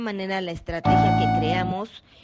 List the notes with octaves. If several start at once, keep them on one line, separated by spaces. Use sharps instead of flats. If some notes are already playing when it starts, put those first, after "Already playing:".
A1 D4 F#5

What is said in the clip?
manera la estrategia que creamos